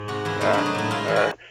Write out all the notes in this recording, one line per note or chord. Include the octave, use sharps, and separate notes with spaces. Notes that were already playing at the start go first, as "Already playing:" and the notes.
Already playing: G#2
C3 F#4
E2 E4
A3 D#4
F#3 D4
D#4
A2 E4
G#3 F4
E3
F#4